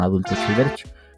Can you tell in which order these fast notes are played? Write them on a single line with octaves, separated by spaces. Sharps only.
F4 A4 A3 G4